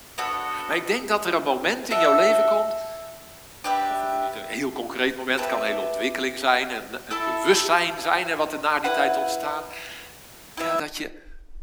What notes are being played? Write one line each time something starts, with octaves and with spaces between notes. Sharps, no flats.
B3 D4 F#4 A4
F#4 A4 E5
D4 G4 B4 E5
G4 B4 E5 A5
E4 A4 E5 A5
E4 B4 F#5
E4 B4 E5